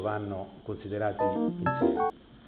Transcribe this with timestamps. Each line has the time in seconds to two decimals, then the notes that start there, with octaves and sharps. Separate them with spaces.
1.19 B4 D#5 A5
1.35 A#3 D#4
1.48 F3
1.66 C3 D5 A5 E6 G#6
1.81 B3 C#4 E4 F4 G4 A#4
1.96 A4 F#5 G5 C#6